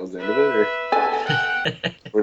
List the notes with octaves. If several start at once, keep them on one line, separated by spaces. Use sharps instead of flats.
B4 E5
A4 G#5
F#5 G5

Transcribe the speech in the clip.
was the end of it, or? or